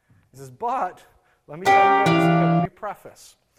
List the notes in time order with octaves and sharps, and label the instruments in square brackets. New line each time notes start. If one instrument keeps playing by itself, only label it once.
[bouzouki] C#4 G4 A#4
[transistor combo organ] E3 [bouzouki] D4 F5